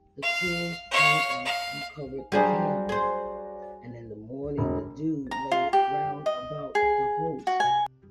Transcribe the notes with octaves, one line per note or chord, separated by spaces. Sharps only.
F5
C#5 F5
F5
F#3 G3 D4 F#4 G#4 C5
G#4 C5
E1
A#5
F4
G4
D#5
G#4
F#4
G#5